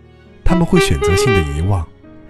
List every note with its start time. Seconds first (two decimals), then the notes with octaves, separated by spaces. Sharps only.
0.49 E4
0.76 G4
1.02 G#4
1.10 G4
1.18 G#4
1.27 G4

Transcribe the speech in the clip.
他们会选择性的遗忘，